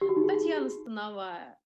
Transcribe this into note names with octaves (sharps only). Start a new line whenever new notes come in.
G4
F#4
D#4
G#4